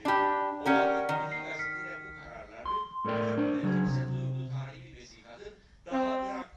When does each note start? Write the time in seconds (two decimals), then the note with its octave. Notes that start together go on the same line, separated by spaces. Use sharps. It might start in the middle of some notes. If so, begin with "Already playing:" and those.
0.05 D4 G4 A5 B5
0.65 C#4 G4 A#4 D5 F#5
1.09 D#3
1.31 C7
1.59 F6 B6 C#7
2.65 C6
3.05 A2 A4 A#4 D5 G5
3.38 D4 C5
3.63 C#3 F#3 G#4
3.88 C3
5.92 C4